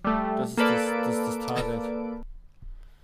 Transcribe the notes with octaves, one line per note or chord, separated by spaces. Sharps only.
G3 A3
A#3 A4 B4 D5 D7